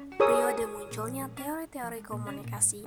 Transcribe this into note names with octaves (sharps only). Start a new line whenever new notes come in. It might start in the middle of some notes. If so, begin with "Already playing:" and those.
G#4 A#4 C#5 D#6 E6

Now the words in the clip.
Periode munculnya teori-teori komunikasi